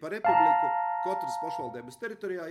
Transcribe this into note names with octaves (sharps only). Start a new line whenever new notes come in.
F5 A5 A#5